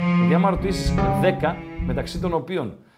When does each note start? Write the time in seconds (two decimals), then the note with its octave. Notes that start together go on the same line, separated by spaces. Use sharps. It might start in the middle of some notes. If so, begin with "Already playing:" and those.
Already playing: F3
0.56 C#3 G#3
0.86 F3
0.98 G3
1.38 E3 F3
1.79 F3
2.16 F3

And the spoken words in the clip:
γιατί άμα ρωτήσεις 10 μεταξύ των οποίων